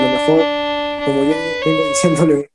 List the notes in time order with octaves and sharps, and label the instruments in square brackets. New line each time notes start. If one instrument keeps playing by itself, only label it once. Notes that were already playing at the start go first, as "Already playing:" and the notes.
Already playing: [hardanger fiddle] D4
D4
D4
B4
C#5